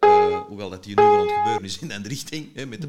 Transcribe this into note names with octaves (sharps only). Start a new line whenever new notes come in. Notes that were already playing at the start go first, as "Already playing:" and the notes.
G#4
G#4